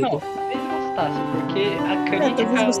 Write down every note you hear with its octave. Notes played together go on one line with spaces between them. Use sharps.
G4
G4
C4
G4
G4
D3
C4
C3
E3
E3
D4
F#4
E3
C4
F#3
F#3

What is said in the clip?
Não, talvez gostasse, porque a crítica talvez gostasse.